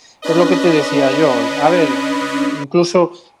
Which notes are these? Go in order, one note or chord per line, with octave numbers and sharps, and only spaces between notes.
C#4 D4 B4 D#5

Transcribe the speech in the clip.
es lo que te decía yo. A ver, incluso